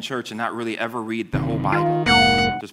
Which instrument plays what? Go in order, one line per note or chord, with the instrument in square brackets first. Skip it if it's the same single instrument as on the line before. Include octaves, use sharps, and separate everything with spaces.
[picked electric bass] G1 C3 D#3
[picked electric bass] D#3 [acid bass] F4
[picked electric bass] F1 G#2 [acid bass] A#3 [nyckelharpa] F#5